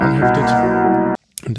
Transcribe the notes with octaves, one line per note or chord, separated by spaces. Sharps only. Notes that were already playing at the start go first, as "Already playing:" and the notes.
C2
B2
A#3
F#3
C2